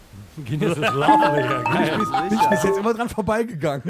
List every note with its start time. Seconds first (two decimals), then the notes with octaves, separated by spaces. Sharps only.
0.88 D#6
1.08 D#4
1.22 D5
1.37 D#5
1.51 D#6
1.66 A#5
1.79 E4
2.00 D#6
2.14 G5
2.40 A5
2.52 D#5
2.64 G4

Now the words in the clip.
Guinness ist lovely, ja, geil. Bis, bin ich bis jetzt immer dran vorbeigegangen.